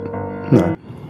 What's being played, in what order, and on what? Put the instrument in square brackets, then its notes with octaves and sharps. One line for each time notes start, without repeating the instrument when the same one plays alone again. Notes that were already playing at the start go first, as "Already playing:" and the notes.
Already playing: [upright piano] G1 A#4
G1
E3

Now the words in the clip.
Nej,